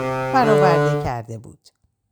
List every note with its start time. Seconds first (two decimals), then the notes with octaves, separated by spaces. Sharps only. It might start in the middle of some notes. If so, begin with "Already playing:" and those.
Already playing: C3
0.43 D3